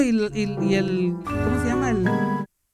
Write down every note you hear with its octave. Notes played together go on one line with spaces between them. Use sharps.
C#3
E3 F3 G3
G#1 E2 D4 D6 E7
A#1 F#4
D3 G3 G#3 A#3 B3 B5 G#6